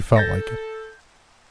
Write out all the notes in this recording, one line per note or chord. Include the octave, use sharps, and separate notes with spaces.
A4 G6 A6 A#6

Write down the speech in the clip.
felt like it.